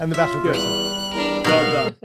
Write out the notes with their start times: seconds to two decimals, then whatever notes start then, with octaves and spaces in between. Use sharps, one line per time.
0.14 F4 E5
0.53 E2 G3 F#6
1.14 E2 D4 A#4
1.44 D#2 B2 B3 A#4 F5 F#5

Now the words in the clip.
and the Battle of Good. Britain. Well done.